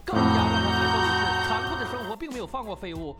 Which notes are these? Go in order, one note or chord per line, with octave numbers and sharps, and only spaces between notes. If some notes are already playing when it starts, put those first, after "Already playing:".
F2 A2 F#4 A#5 G6